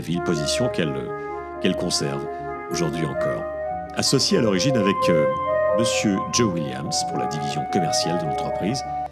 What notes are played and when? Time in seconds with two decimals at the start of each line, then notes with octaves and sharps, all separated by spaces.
0.12 F4
0.35 D#5
0.58 G#4
0.82 G#4
1.05 G#4
1.28 F4
1.52 D#5
1.74 F4
1.97 G#4
2.21 F4
2.44 G#4
2.68 F4
2.91 F4
3.14 D#5
3.37 D#5
3.60 F#5
3.84 D#5
4.06 C6
4.29 C5
4.53 C5
4.76 C6
5.00 C5
5.23 C6
5.46 D#5
5.69 C5
5.92 F#5
6.15 C6
6.39 C5
6.62 F#5
6.85 F#5
7.08 G#4
7.32 F#5
7.54 F#5
7.77 D#5
8.01 G#4
8.24 F#5
8.47 D#5
8.71 F#5